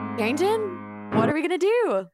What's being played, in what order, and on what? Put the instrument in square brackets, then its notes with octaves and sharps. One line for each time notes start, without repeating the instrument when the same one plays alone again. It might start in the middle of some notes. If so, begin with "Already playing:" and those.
Already playing: [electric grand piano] G#2 G#3 [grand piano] A3 C4
[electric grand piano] A2 A3 [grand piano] C3 E3 G#3 B3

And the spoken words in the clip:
Carrington, what are we going to do?